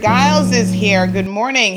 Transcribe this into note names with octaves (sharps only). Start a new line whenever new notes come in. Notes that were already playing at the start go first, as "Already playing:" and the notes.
A2 F#3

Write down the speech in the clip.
Giles is here. Good morning.